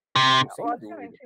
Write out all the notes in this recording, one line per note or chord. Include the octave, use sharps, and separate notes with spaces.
C3